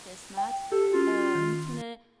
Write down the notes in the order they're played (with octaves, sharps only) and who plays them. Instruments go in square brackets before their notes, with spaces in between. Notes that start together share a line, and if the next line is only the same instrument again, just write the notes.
[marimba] G5
[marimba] G4 [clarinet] A4
[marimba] C#4 F#4 [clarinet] F4
[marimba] D#3